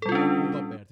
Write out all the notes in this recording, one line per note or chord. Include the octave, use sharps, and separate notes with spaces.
G3 C#4 D4 F4 A4